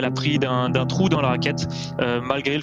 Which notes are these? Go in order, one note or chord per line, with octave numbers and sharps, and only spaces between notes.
C3
C3
E2
E2
E2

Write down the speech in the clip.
l'abri d'un d'un trou dans la raquette, euh, malgré le